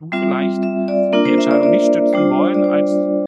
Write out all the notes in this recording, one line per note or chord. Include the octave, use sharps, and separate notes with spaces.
G3 C4 F4 E5
E5
D5
A#3 D4 F4 A#4
C5
E5
D5
D5
G3 D4 F4 C5
D5
C5